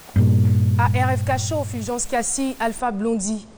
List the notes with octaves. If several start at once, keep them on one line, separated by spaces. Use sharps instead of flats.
G2 A#2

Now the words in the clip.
à RFK Show, Fulgence Cassie, Alpha Blondie.